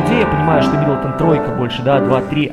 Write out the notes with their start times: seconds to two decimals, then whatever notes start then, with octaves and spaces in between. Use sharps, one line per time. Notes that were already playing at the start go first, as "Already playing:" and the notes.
Already playing: E2 D3 A3 D4 G4 C5
0.52 C3 G3 E4
1.21 G2 D3 A3 D4 A4
1.92 G2 G3 D4 G4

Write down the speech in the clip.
идею, я понимаю, что Миддлтон тройка больше, да, 2-3,